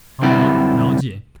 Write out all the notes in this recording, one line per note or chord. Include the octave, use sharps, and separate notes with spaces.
F#2 D3 G3 C4 E4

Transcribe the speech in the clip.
哦，了解。